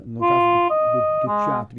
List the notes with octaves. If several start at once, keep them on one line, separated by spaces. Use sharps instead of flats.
F4
D#5
G#3